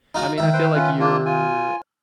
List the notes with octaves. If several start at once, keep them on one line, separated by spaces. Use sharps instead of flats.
D#4 F4 F#4
D#3 E5
B4 C5 G5
C#4 F4 B4
A#3 D4 F4
F4 G#5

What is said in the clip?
I mean, I feel like you're